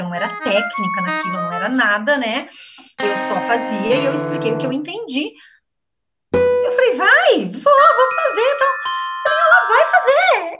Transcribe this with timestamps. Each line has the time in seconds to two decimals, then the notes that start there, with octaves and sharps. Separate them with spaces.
0.16 G#4
0.40 D#4
0.55 F5
0.74 C#6
1.07 D#4
1.23 C#6
1.36 D#5
1.52 A4
3.00 C4 D#4
3.92 D3 E3
6.34 B4
7.78 D6 E6 F6 A#6
8.11 D#7
8.61 A6
8.85 C6 G7
9.26 D6 E6 G6 G#6
9.52 A#5 D6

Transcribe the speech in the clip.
eu não era técnica naquilo, não era nada, né? Eu só fazia e eu expliquei o que eu entendi. Eu falei, vai, vou, vou fazer. Então, falei, ela vai fazer.